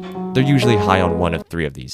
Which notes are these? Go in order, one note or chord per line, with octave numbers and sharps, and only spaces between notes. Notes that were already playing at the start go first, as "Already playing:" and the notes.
Already playing: F#3
F#3
G#2
G#3
B3
G#3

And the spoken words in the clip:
they're usually high on one of three of these.